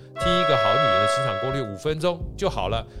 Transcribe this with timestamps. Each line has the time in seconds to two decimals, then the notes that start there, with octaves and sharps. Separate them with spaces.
0.18 C#5 E5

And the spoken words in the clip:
听一个好女人的情场攻略，五分钟就好了。